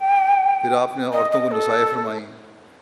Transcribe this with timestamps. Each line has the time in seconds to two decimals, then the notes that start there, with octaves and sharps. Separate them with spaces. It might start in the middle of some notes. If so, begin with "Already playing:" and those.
Already playing: G5
1.12 D#5
1.32 D#5
1.51 A4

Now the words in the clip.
پھر آپ نے عورتوں کو نسائیں فرمائیں